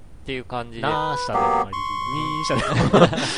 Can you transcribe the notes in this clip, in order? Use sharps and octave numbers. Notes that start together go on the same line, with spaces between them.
B4
F#3 A#3 B3 G4
C6 C#6